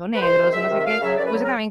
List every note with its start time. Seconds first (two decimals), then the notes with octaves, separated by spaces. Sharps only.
0.14 B4
0.20 C#2 C5
0.37 C3 D#3
0.53 C#2 E5
0.70 C3 D#3
0.78 E5
0.85 F#2 F5
1.02 C#3 F#3 E5
1.17 F#2 D5
1.25 B4
1.34 C#3 F#3
1.42 A#4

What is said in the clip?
o negros o no sé qué, puse también